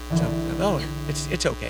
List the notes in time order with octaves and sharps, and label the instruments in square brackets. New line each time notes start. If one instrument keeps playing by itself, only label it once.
[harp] D3 E3